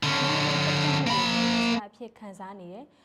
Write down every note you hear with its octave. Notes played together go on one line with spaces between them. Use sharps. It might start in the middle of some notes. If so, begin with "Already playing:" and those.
D3 C#4
A#3 B5